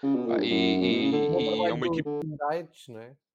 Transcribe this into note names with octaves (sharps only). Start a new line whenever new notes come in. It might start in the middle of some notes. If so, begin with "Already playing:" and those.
C#3
B2
A#2
G2
F#2
F#2
B2
C#3
D3
D3